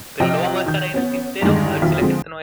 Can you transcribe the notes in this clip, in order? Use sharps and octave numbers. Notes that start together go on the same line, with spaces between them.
C3 F3 D#5 G5 D7
D#3 G6
B3 C#4
E2 G2 D3 D#3 G#3
F2 B2 D#3 F4 E5 B6
D3 F3 G#3 C4